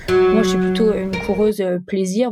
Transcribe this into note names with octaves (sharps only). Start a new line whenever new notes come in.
F#3
A#4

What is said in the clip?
moi, je suis plutôt une coureuse euh, plaisir.